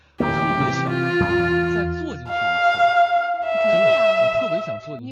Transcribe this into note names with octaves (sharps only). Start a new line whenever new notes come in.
D1 A1 A#3 G4
C3 E3
F4
E2
F5
E5